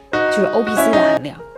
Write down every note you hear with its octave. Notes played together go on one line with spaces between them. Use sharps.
D#4 F#4
F#4
C#4 E4
D#4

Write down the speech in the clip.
就是 O P C 的含量，